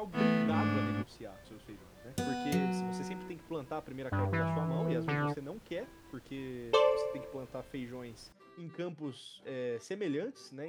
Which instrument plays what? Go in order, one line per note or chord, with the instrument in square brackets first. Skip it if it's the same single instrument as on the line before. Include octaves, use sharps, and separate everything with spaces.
[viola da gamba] E3 A3 B3
G#2 D4
[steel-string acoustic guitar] B3
F#3
[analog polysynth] G2
E3
D3
[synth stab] A4 C5 D5